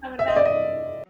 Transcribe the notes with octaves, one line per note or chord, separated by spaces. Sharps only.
E5
D#5
D5
D#5